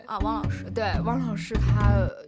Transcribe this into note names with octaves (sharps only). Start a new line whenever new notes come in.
D4
F#2
E3 C#4
B1
A#2 D#3
D2 A#2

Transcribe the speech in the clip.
啊，汪老师，对，汪老师他